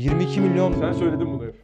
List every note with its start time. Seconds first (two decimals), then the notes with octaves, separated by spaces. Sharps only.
0.08 C#3 F#4 G#4
0.37 C#4 E4 A4
0.73 F2 A2 C3 F4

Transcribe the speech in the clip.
22 milyon. Sen söyledin bunu hep.